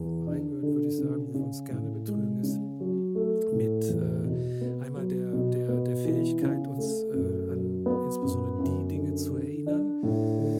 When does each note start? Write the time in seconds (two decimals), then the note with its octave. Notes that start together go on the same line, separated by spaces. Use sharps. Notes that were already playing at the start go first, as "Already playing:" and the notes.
Already playing: E2
0.27 D4
0.63 D3
0.98 C#3
1.34 C#3
1.71 A2
2.08 G#3
2.43 C#3
2.80 F#3
3.15 A3
3.52 A2
3.89 E2
4.25 B2
4.61 B3
4.96 F#3
5.33 B2
5.69 B3
6.05 E3
6.42 C#3
6.78 A3
7.14 F#2
7.50 F#3
7.86 B3
8.22 F#2
8.59 F#2
8.94 D3
9.31 D3
9.67 D4
10.03 A2
10.39 D3